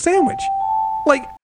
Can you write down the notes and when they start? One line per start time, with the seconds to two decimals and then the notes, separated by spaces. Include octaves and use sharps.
0.13 G5
0.60 A5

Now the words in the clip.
sandwich? Like,